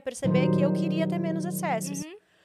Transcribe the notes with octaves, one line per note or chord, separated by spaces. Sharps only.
A#2 D#3 F#3 G3 D#4 C5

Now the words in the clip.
perceber que eu queria ter menos excessos. Uhum.